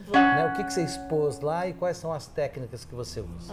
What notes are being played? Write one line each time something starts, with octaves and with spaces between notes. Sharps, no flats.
C#4 F#5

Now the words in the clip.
Vamos. Né? O que, que você expôs lá e quais são as técnicas que você usa?